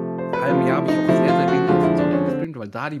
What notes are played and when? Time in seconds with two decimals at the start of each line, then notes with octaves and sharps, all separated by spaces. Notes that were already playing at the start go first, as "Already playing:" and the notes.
Already playing: C3 F3 A3
0.18 C5
0.33 B4
0.48 C3 F3 A3 F4
0.69 E4
0.88 D#4
1.08 C3 F3 A3 E4
1.28 F4
1.48 F#4
1.67 F2 D3 F3 G#3 F4
1.83 E4
1.98 D4
2.13 C#4
2.28 D3 C4